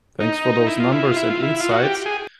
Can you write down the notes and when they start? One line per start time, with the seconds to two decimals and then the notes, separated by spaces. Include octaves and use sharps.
0.20 D#4
0.67 E4
0.80 F4
0.92 E4
1.05 F4
1.17 E4
1.30 F4
1.43 E4
1.60 F4
1.71 F#4
1.83 G4
2.06 G#4